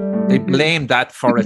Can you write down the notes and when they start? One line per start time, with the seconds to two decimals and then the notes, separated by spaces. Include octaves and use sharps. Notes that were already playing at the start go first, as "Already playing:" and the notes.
Already playing: G3 A3
0.13 A2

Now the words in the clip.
they mm-hmm. blame that for mm-hmm.